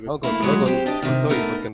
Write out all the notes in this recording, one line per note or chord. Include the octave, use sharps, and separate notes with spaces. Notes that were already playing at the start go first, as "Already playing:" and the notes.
A3 A#3 E4
F#3 G#3
C4 G4
D4 G4 D#5
C3 D#3
A3 B3 D#4 A4 A#4